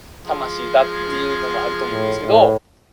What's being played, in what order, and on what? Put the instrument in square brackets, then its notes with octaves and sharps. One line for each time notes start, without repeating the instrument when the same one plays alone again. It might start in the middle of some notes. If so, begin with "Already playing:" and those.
[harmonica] F3 G#3
[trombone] A2
A2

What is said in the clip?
魂だっていうのもあると思うんですけど、